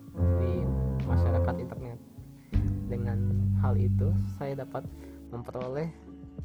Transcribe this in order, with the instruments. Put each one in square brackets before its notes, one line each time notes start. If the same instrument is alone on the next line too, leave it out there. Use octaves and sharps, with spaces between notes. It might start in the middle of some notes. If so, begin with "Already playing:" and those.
[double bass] F2
C2
F2
[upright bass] G1 G2